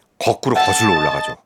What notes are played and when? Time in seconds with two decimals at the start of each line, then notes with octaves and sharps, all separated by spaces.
0.56 A4 F#5 A5
0.94 D#5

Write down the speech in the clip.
거꾸로 거슬러 올라가죠.